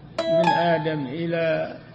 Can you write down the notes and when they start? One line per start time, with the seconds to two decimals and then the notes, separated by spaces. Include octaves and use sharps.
0.18 E4 E5
0.44 G#5 A5